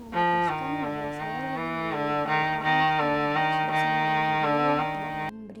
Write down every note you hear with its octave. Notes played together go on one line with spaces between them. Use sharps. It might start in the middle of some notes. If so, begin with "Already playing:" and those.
F3
D#3
D3
D#3
E3
D3
D#3
D#3
D3
D#3
D#3
D3
D#3